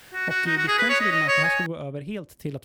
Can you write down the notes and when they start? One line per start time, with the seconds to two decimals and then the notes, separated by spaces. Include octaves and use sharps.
0.14 F#4
0.29 F#4
0.46 D#4
0.57 F#4
0.68 G#4
0.78 B4
0.89 C#5
1.00 D#5
1.12 D#5
1.28 C#5
1.44 G#5